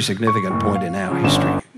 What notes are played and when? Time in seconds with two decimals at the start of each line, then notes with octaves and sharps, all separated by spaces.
0.27 C#6
0.51 F#1 A2
0.75 F5
1.09 C#3 F3
1.24 G1 D3 C#4 E7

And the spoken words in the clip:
significant point in our history,